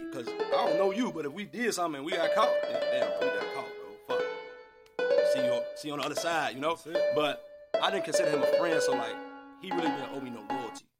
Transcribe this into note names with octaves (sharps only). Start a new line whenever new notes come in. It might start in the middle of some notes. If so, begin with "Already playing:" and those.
Already playing: E4
G#4
A4
C#5
D5
E5
D5
D5
E5
E5
D5
E5
B4
G#4
B4
A4
B4
C#5
D5
D5
E5
D5
E5
D5
C#5
A4
D5
C#5
B4
C#4
C#4
B3
C#4
C#4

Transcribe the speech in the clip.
because I don't know you. But if we did something and we got caught, then damn bro, we got caught, bro. Fuck. See you see you on the other side, you know. That's it. But I didn't consider him a friend, so like he really didn't owe me no loyalty.